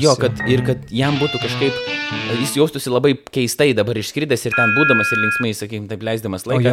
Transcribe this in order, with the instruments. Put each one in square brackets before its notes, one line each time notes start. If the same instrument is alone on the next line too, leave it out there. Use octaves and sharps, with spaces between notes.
[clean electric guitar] C#2
[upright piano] A#6
[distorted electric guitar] G#2
F5
B2
B4
D4
A2
[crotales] F6 G#6 D#7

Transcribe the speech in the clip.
Jo, kad, ir mhm. kad jam būtų kažkaip jis jaustųsi labai keistai dabar išskridęs ir ten būdamas ir linksmai, sakykime, taip leisdamas laiką.